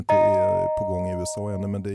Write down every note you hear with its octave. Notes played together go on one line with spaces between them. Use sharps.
D#5 A#5